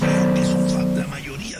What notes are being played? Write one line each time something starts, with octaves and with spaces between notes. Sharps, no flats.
D#3 F#3 B3 A4 C5 D5